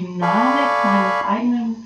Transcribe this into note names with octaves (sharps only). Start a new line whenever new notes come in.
A4 D5 F5 G#5 B5 C#6